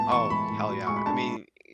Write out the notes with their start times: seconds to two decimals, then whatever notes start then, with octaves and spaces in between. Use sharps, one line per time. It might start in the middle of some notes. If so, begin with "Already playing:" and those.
Already playing: A2 G#3 B3 A5
0.12 E3 C#6
0.30 G#3 B5
0.49 A2
0.69 F#4
0.87 G#3 C#6
0.96 B5
1.06 D4 A5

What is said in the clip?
Oh hell yeah! I mean,